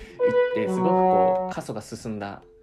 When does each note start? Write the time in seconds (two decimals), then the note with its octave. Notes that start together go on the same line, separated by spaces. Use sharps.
0.20 B4
0.66 F#3